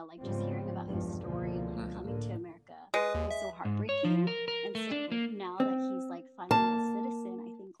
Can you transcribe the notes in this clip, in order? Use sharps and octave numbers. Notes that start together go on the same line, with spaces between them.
G#2 C#3 F3 G3 B3 C4
B1 E2 G2 B2 F3 G#3
C#2 B2 D3 F3 A#3
A2 D3 A#3
G#3 B4 D#6
D#2
E5
G#2
C#5
F3
A#4
A#4
A3
D4
A#3
C4
A#3 A5